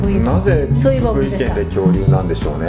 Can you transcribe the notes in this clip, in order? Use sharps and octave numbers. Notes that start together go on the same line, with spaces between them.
F2
F#2
C3
C#3
F3
C#3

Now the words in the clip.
そういうなぜそういえば思福井県で恐竜なんでしょうね。